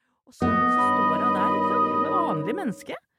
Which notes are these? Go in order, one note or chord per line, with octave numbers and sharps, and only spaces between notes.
B3 D#5
G2 D#3 C#5 B5